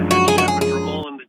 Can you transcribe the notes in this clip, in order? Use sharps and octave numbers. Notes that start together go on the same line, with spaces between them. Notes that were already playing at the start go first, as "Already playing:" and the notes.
Already playing: F#2 F3 G#3 D4
F#4
G#4
F#4
G#4
G#4